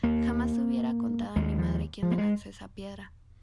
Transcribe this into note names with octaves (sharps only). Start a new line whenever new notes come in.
D#2 A#3
D#2 G#3
F3
F3
A#3
G#3